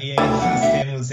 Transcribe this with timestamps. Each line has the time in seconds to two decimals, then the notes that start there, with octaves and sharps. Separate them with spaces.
0.18 D2 E3 G3
0.41 B1 F#5
0.61 D2 E5